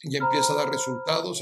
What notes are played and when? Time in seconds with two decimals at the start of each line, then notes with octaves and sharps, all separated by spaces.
0.20 C5 A#5 B5 F6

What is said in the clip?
ya empieza a dar resultados,